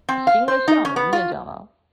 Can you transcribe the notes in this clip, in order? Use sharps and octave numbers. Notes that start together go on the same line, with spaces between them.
C4
F5
C5
D#4
C#4
B3
F4